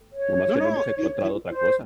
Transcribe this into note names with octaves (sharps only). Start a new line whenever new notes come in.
C#5
C5